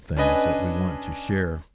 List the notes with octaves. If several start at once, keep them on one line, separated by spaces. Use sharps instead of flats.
C#4 D4 B4 D#5 G#5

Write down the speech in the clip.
things that we want to share